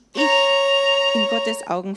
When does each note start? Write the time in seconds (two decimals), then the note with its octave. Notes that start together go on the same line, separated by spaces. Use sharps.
0.15 C#5 A#5